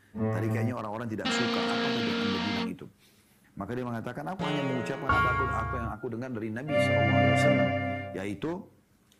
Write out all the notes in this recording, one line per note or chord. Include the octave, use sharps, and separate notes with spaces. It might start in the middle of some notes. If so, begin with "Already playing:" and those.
A2
A#3 C4
A2 F3 F#3 G#3
C#2 G2 B2 E3 A#3 A4 C#6 F6
G2 C3 C4 D5 F5